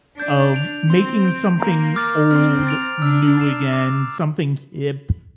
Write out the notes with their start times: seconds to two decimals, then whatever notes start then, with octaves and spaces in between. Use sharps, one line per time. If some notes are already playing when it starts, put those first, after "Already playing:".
0.19 D4 G6
0.54 D7 F7
0.90 C4 C6
1.25 G6 D7
1.60 A#3 A#5
1.96 D6 F6 A6
2.31 C4 F6
2.67 A6 D7 F7
3.02 D4 E6
3.37 A6 C7 E7
3.73 D6